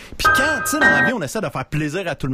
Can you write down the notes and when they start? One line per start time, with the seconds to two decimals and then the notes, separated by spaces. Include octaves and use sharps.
0.25 D#6 G6
0.81 G6 A#6